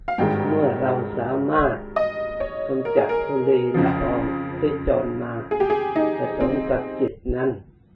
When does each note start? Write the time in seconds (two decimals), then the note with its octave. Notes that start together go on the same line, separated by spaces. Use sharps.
0.08 F5
0.18 G#1 G2 D#3 G#3 G5
1.96 D#5
2.40 C#5
2.85 A#4
2.97 G#4
3.09 A#4
3.74 F2 C#3 F3
5.51 G#4
5.60 G4
5.70 G#4
5.96 D#4
6.40 C4